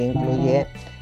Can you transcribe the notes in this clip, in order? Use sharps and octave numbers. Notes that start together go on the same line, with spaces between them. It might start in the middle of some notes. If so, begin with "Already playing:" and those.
C3 D#3
C#3 E3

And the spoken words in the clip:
incluye